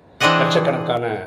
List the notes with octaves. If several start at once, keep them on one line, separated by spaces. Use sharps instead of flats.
E3 C4 D4 G#4 D#5 F#5